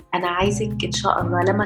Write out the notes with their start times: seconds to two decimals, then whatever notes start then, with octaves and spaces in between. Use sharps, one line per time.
0.40 C#2 B2 G#3
1.21 A2 F#3 C#4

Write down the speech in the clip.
أنا عايزك إن شاء الله لما